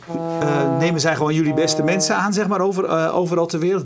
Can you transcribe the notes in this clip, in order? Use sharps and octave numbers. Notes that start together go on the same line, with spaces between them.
E3
D#3